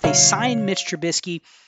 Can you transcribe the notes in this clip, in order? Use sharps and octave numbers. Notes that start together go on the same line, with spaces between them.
B2 D3 F#3 G3 E4 C#5 F5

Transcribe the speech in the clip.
They signed Mitch Trubisky